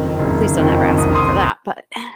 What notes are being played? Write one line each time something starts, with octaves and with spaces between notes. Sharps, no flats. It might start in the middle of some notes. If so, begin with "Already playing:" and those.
Already playing: F#1 F2 D#3
F#1
F2 D#3
C2 D#6
C6 D#6